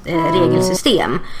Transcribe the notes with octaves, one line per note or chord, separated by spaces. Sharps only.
E4
B2
F#3